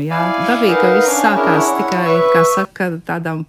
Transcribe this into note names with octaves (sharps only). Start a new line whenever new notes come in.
E4 D5 F5 G#5
D#4 A#4 B4 D#5 F5 F#5
C#4 D4 C#5 F5 C#6
C#4 D4 E4 G#4 A#4
E4 C#5 F#5
B4 E5 C#6